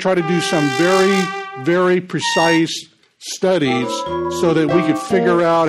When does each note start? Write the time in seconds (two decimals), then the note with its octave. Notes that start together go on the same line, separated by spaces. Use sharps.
0.21 G4
2.23 A#5
3.66 A3 E4 A#4 E5 G5 D6
3.81 D4 C5 C#5 B5 E6
4.06 E2 F4 C#6
4.69 D#4 C5 E5 G5 C#6 D6
5.10 A#3 A#4 C#5 D#5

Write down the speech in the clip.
try to do some very very precise studies so that we could figure out